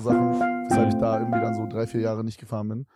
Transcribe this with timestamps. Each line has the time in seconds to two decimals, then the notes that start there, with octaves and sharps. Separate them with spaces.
0.10 B3 F4 F5
0.41 F5
0.71 A3 C4 F4 G5
1.12 G5
1.32 C4 F4 F5
1.94 B3 F4